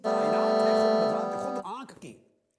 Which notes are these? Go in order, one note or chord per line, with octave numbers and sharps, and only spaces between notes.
G3 A3 B3